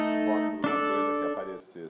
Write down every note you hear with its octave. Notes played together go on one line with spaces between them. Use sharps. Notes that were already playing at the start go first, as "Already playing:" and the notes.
Already playing: A3 D#4 A4 D#5
D4 A4 D5